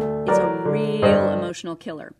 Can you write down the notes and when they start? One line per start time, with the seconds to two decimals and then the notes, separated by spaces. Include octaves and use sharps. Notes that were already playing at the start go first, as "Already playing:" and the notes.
Already playing: D2 A3
0.28 F#3 A#4 D5
0.65 D3
1.02 G2 C5 D#5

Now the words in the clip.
it's a real emotional killer.